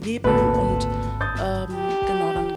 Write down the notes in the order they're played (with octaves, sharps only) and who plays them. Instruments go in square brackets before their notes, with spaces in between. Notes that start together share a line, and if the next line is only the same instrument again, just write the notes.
[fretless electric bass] G#1 D#3 C4 [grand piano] D2 A#2 B3 [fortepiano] A4 B4
[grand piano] D#6 G6 A6
[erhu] G4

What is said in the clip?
Leben und ähm, genau, dann